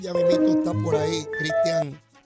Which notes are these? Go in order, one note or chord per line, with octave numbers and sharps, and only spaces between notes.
C5
D#4
G#2
A4
A6
E5